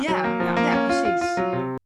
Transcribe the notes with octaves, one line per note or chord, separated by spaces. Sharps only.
F#3
A#3
F3
A#3
C#4
F4
F4
F4
F#3
C3